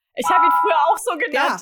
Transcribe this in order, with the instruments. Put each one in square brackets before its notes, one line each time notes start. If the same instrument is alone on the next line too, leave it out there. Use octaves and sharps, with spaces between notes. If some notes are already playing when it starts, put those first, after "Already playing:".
[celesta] G#5 B5 E6 F6